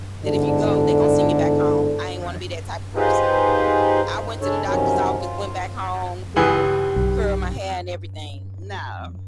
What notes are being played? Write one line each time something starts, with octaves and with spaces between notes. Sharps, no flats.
E2 G#2 D3 A4 D5
D#4 F4 G4 G#4 B4 C5
C#3 G#3 D4 A4 C#5
C3 D#3 F3 F#3 C#4
F4
C#2 E3 G4 G#4
B1